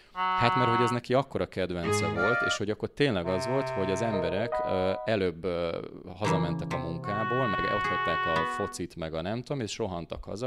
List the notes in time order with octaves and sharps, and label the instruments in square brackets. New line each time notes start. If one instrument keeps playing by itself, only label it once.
[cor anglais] F#3
[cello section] G#2 G#4
[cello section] D5 D#5 [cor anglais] F5
[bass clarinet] C3
[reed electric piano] A#4 D#5
D#5 F#5 B5
[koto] C#3 E3 A#3
C3
[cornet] F#4
[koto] G#4
B3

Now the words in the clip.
Hát mert hogy ez neki akkora kedvence volt, és hogy akkor tényleg az volt, hogy az emberek előbb hazamentek a munkából, meg ott hagyták a focit, meg a nem tudom, és rohantak haza,